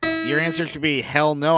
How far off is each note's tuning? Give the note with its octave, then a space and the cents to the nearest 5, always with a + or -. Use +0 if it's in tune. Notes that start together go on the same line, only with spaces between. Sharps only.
E4 -30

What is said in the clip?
Your answer should be hell no.